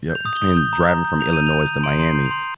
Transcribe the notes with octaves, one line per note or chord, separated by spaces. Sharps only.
G6
F7
D#6
G7
D#6
G6
A#5
A#5
G6
G6 F7
G6 D#7
F7
G6
G6
C6 D7
C6
C7
G6
F7
C6